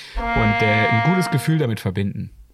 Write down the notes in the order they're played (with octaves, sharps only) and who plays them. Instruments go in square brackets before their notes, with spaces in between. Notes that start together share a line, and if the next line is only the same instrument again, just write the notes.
[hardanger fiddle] A#3